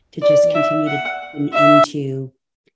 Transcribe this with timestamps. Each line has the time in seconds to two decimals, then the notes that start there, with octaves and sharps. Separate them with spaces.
0.22 D5
0.55 E5
0.87 F#5
1.53 E5